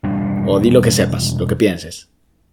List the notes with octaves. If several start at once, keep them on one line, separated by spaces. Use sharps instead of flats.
E1 G3 D4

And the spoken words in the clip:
O di lo que sepas, lo que pienses.